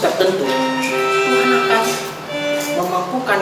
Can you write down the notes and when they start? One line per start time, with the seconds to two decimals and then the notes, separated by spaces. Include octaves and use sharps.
0.43 C4 A#5
0.91 G4 E5
2.28 D4 D5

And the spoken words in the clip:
tertentu, Tuhan akan memampukan